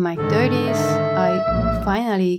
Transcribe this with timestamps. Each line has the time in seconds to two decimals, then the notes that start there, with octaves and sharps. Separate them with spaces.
0.16 G#2 D3 D#3 A4
0.67 E5
1.46 A#1 A2 F#3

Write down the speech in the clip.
my 30s, I finally